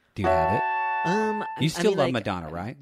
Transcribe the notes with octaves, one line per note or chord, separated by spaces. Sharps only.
F#4 C#5 E5 A5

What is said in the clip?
Do you have it? Um, I- You I still mean, love like, Madonna, right?